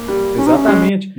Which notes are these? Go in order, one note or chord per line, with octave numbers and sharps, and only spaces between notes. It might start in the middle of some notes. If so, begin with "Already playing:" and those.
Already playing: A#3
G3
C#4
D#4
C#4
G#3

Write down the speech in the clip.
Exatamente.